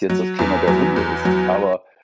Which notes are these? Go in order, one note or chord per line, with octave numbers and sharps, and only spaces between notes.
F#3
E2
F#3
E2
F#3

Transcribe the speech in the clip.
jetzt das Thema der Runde ist, aber